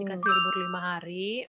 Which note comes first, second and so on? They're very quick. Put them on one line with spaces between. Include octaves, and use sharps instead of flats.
D6 G6 E6 F7